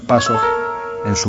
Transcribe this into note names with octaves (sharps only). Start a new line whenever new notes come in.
C#6
C#5
E5
A4
A#4